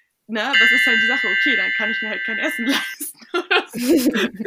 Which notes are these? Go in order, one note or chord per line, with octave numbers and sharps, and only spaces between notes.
G6 A6 B6 C7 F7 F#7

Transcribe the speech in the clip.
ne, was ist halt die Sache? Okay, dann kann ich mir halt kein Essen leisten.